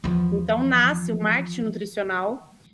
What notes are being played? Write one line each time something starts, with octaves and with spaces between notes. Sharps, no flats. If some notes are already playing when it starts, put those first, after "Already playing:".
E2 F3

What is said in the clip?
Então nasce o marketing nutricional